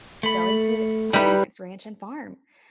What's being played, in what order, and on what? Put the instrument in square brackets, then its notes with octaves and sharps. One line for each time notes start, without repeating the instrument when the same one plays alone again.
[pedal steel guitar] A3 B5
[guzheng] G3 B4 [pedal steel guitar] D#4 E4